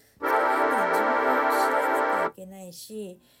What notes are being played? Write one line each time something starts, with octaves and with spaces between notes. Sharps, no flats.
C4 D4 E4 G4 A4 A#4